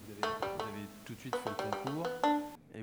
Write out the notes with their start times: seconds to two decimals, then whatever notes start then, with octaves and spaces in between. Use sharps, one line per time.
0.23 A3
0.42 G3
0.59 A3
1.33 B3
1.47 A3
1.59 G3
1.72 G3
1.87 A3
2.05 B3
2.23 D4